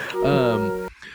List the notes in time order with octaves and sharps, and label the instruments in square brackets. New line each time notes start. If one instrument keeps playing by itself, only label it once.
[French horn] F#3 [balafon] F#4 [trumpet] A#4